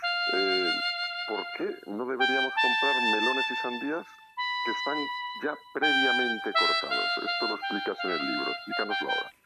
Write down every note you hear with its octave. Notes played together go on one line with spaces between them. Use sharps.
F5
G5
A5
B5
G5
E5
F5
F5
G5
F5
E5
F5
F5
G5
G5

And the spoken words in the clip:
eh, ¿por qué no deberíamos comprar melones y sandías que están ya previamente cortados? Esto lo explicas en el libro, explícanoslo ahora.